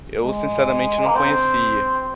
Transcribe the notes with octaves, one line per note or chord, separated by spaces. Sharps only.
G#3
G#3
A#3
C4